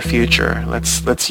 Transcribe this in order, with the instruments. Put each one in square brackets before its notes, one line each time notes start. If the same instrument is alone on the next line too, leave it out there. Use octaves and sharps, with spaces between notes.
[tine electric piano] C#2 E3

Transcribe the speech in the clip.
future? Let's let's